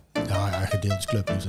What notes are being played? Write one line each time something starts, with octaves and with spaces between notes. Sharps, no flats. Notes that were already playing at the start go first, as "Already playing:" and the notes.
C2 A#2 F3 A3 D4 D5
D#5
E5
D#5
E5
D#5
E3 A3 D5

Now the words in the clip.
Ja, ja gedeelte is clubliefde.